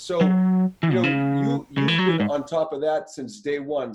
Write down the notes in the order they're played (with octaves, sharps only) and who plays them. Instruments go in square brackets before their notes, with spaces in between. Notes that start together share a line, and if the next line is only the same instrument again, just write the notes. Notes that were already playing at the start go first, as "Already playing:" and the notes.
[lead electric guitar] F#3
E3
A#2
C#3
C#3
E3
F#3
E3
G#2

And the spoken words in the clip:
So, you know, you you've been on top of that since day one.